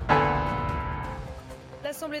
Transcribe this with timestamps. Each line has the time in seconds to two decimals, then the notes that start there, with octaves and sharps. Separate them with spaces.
0.09 D2 A#2 B3 A4 B4 G#5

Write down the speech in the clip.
L'Assemblée